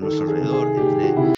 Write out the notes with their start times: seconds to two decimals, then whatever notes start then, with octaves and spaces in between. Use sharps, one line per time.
0.02 D#3 A4
0.28 G#4
0.40 C3
0.52 G#4
0.77 D#3 G4
1.03 F#4
1.16 C3 E4